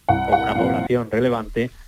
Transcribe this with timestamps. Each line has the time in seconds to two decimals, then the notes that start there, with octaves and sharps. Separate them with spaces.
0.09 C2 F#5
0.32 F#5
0.55 A#2 F3 C4 F5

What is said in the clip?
una población relevante